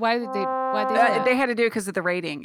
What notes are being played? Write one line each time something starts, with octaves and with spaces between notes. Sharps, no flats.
C4